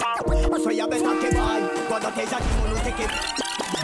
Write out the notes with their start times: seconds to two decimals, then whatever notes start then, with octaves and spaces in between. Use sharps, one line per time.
0.23 D#4 F4 A#4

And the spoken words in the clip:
Ah. Oh, so ya better ke buy, God of Teja di mo nou take it.